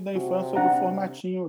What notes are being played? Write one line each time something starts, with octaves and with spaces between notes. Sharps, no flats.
C3 F#4
D4 F#5 A#5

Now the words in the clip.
da infância do formatinho